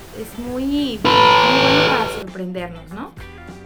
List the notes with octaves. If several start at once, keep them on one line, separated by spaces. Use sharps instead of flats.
A4 B4